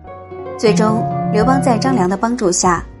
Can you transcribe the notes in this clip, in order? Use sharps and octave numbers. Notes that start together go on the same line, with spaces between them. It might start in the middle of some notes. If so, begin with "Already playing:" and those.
C#5
F#4
C5
F3
C#3
D4
F#5
C5
F#4